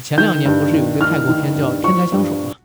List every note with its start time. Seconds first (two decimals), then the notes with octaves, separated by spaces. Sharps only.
0.18 D#3 G6
0.45 G2
0.73 D#3
1.00 D#3 F6
1.29 D#3
1.56 G2
1.84 F3 C#6
2.12 G2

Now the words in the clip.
前两年不是有一个泰国片叫《天才枪手》嘛？